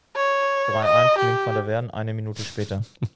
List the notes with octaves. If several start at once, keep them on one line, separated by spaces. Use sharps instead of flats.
C#5
D#5
G4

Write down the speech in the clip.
3-1, Mink van der Werden, eine Minute später.